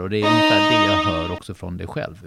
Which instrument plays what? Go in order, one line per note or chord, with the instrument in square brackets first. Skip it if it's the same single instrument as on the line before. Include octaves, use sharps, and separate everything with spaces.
[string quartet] D#4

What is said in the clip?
Och det är ungefär det jag hör också från dig själv.